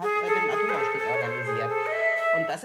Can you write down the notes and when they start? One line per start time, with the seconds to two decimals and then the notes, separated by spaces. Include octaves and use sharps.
0.03 G#4
0.27 A4
0.51 G#4
0.69 C5
0.75 A4
0.98 A4
1.14 C#5
1.21 C5
1.46 G#4
1.69 A4
1.86 D#5
1.92 E5
2.16 E5